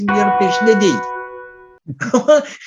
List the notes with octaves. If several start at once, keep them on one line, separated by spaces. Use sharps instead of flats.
F#4 B4 F#5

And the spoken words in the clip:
milyarın peşinde değil. ama